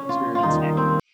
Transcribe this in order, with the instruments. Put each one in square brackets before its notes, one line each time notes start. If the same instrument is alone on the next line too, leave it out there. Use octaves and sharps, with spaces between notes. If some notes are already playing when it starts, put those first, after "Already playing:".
Already playing: [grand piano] C3 F3 [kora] C#4
[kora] F4
F4
[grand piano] D#2 D#3 G3 A#3 [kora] D#4
[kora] C4